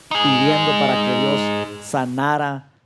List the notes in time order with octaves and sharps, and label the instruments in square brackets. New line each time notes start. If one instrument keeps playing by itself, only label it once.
[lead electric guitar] D#4 G#4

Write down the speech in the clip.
pidiendo para que Dios sanara